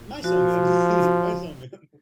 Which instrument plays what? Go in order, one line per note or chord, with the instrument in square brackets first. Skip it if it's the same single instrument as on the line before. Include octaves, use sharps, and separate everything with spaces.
[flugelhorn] F3 [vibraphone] F#4